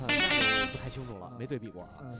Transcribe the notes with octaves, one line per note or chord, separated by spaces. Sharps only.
D4
F#4
D4
C4